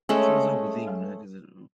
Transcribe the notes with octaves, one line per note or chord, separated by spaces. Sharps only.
G#3 A3 C#4